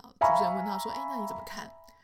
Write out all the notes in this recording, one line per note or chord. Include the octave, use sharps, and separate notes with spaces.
E5 F5 G#5 A#5 B5 C#6